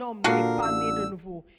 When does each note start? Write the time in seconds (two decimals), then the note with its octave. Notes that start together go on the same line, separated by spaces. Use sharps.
0.24 A#2 D3 F#4 A#4 F5
0.63 A1 E6